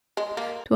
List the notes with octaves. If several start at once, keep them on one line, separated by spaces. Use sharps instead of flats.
G#3
A#3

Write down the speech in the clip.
تو